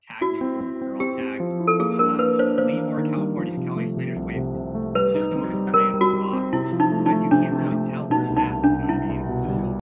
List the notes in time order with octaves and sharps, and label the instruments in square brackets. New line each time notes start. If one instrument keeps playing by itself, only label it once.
[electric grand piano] E4 [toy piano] F#4
[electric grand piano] C4
C4
C4
[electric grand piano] C4 [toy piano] G4
[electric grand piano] C4
F3
E4
[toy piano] A4
[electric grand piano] A#3 [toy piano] G#4
[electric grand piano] D4 [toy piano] A#4
[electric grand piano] A#3 [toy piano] B4
[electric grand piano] D4 [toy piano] C5
[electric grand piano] A#3 [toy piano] C5
[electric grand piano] A#3
D#3
G3
F3
C3
A3
C3
C2
C3
C3
A3
[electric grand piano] G3 [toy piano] B4
[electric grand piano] D#4
C4
G3
[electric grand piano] G3 [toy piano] A#4
[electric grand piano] G3
[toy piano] F#4
[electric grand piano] G3
C4
[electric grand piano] C3 [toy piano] E4
[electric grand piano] F3
[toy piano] D#4
[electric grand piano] A3
[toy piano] D#4
[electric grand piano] A3
[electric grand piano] C3 [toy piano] D4
[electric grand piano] C3
A3
A3
[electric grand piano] B2 [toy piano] D#4
[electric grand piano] C2
[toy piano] D#4
[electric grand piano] C2
[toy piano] D4
[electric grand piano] C2
[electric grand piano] C2 [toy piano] E4
[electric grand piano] C2
B2
G3